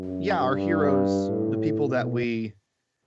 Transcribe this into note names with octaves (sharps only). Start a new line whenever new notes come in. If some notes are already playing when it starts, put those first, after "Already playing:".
Already playing: F#2
G2
A2
B2